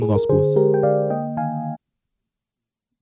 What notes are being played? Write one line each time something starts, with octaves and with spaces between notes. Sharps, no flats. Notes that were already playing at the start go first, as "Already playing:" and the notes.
G#4
A#4
D3 G#4 C5
G#3 G4 A#4
G5
D3 D5 F5
A#3 D#5 G5
D#3 F5 G#5